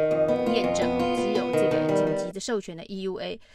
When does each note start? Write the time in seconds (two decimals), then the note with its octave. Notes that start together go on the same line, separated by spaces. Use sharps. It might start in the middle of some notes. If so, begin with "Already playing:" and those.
Already playing: D#3
0.11 F2
0.28 B3
0.46 F4
0.64 F2
0.82 B3
0.99 F4
1.17 B3
1.35 B3
1.53 D#3
1.71 D#3
1.89 G3
2.07 G3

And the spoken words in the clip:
验证哦，只有这个紧急的授权的 EUA，